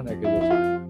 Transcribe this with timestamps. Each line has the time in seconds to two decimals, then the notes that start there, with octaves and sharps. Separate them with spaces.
0.24 E4
0.41 E4
0.50 F4